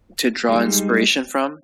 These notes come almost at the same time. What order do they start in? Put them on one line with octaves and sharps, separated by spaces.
G#3 D#4 G3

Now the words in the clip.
to draw inspiration from.